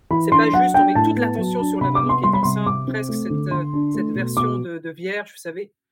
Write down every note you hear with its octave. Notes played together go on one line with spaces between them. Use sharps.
E3 B5
D4 C6
F#3 F#5
D4 G5
A2 A5
B3
F#3
D4
C3 B5
D6
B3
C6
G3 C6
B5
C3 C6
C3 D6
C4
A3
D3
D3 C6
D4
A3
B2
B2 D6